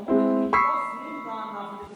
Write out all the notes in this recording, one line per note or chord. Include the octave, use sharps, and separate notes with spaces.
G#3 C4 E4
B5 C#6 D#6 E6 B6 C7